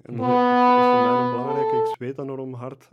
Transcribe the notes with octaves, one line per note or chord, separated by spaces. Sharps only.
B3
A4